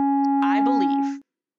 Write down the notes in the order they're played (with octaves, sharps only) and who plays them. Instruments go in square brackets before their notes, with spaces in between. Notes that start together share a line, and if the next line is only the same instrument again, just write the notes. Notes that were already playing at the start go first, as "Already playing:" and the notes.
Already playing: [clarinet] C#4